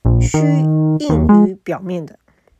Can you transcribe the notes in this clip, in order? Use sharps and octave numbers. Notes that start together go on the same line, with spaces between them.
A#1
D#3
D#2
G#3